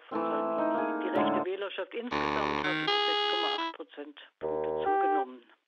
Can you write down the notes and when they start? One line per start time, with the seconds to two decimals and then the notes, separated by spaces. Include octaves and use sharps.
0.11 E3 A3 C4
0.58 D#4
0.74 A#3 G#4
1.15 A2 D3 G#3 A4
2.12 D2
2.64 D#3
2.87 G#4
3.58 E4
4.43 D#2
4.86 G4